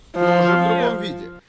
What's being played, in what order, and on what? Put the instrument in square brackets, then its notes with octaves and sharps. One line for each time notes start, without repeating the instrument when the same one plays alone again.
[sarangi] F3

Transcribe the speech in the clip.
но уже в другом виде.